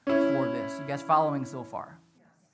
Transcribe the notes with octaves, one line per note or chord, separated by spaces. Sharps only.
C#4 E4